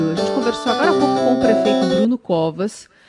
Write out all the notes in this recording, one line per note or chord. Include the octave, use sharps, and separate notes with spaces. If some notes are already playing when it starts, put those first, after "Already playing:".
Already playing: G2
G3 A3 A4
D4
B3 D4 B4
G3 G4
C3
G3 G4
C3 E4
F#3 E4
C4 E4
F#4
C4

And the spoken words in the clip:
A gente conversou agora há pouco com o prefeito Bruno Covas,